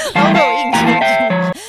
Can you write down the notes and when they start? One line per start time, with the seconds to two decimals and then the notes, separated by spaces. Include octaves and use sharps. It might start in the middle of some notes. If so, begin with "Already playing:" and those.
0.15 A2 E3 G3 F5 A5
0.25 E5 G5
0.35 F5 A5
0.73 A2 E3 A#3 G5 A#5
0.87 F5 A5
1.01 E5 G5
1.30 F3 C#5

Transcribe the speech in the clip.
然后被我硬牵进来。